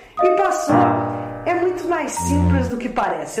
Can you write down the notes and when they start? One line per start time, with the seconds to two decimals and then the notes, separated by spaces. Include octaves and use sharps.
0.17 D#5 F5 D#6
0.69 G2 A#2
2.17 F2 A#5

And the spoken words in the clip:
e passou é muito mais simples do que parece.